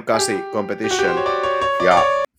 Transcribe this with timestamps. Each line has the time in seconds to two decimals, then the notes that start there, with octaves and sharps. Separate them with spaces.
0.13 G#4
0.19 G4
0.84 G4
0.91 F#4
0.99 G4
1.08 C5
1.17 C#5
1.26 D5
1.43 C#5
1.61 C#5
1.80 D5
1.91 D5
1.97 C#5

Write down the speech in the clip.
M8 competition, ja